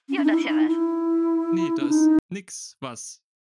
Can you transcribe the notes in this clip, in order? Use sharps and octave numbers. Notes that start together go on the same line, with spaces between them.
C#4
D4
D#4
E4
D#4
E4
D4
D#4